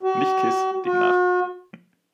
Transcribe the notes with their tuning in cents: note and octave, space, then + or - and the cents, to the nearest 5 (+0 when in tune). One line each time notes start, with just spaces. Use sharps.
F#4 +40
F#4 -45